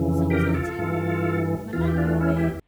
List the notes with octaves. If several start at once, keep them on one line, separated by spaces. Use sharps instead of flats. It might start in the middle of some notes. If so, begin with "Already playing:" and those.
Already playing: F2 C#3 E3
G4 A#4
F4 A4
G2 E3
E2 E3 F4
G4
D4 F4
C#4 E4
E4 G4